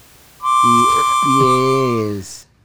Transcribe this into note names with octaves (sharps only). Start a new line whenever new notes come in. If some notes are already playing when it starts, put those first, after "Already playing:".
C6 D6